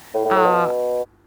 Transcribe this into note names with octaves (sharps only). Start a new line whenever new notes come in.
A2
A2
A2
B2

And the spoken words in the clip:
A